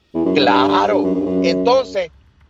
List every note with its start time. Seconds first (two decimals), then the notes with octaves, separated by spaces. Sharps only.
0.14 E2
0.25 F#2
0.36 G2
0.47 G2
0.91 G2
1.04 F#2
1.15 F#2
1.20 G2
1.26 F#2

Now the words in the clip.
Claro. Entonces,